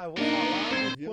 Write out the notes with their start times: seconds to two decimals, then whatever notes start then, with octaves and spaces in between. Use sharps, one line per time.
0.17 A#3 B3 D4 D#4 A#4
0.71 C4 C5 G#6